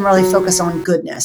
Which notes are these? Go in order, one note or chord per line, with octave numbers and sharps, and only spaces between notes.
F#3